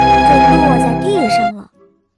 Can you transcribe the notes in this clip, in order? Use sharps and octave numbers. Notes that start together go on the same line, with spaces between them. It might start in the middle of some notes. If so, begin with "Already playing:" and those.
Already playing: C2 C3 E3 G#5
F5